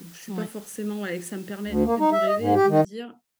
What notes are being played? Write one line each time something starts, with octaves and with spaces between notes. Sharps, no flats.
D2
A#3
D#4
E5
D#5
G#2
G4
D#3